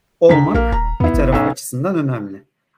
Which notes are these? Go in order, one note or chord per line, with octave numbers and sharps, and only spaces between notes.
D2 C#3 A#5 B6
A#1 A#3 A#4
D#1 A#5
E2 B3 E4
G1
B1 C#4 E6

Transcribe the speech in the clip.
olmak bir taraf açısından önemli.